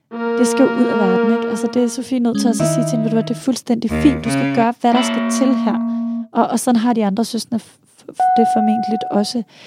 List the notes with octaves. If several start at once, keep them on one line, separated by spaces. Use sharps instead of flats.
A#3 A#4
G#3 C#4
D#3 D#4 E4
D#2
C#3
A#3 E5 B5
F#5